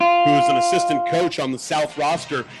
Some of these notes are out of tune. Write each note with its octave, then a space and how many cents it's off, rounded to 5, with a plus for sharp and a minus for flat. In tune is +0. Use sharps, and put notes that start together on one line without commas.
F4 -5